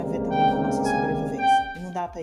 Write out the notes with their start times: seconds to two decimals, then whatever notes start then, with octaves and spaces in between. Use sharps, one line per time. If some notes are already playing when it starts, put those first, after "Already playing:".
Already playing: C#2 C3 G3 A#3
0.30 G5
0.84 G#5
1.38 G5